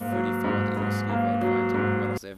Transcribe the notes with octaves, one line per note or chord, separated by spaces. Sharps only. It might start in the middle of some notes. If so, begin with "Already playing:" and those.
Already playing: G#2 A#3
F#3
G#2
G#2
A#3
F#3
G#2